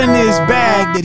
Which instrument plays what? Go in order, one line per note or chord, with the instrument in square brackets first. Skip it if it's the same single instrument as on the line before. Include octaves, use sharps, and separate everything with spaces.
[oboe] F4
[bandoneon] E3 [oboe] E4
[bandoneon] E3
F3
G3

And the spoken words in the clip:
in this bag that